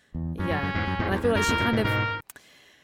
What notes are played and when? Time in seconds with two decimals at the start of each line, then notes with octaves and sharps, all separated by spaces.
0.14 E2
0.39 F#2 C#4
0.51 F#2
0.63 F#2
0.75 E2 G#2
0.87 F#2
0.99 E2 G#2
1.11 E2
1.24 F#2
1.35 F#2 A#4
1.48 E2 G#2
1.60 F#2 A#2
1.73 G#2 B2
1.84 G#2 B2 A#4